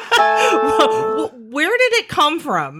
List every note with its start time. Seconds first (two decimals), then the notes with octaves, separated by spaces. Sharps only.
0.19 A3 A4 G#5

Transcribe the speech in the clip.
Wh- Where did it come from?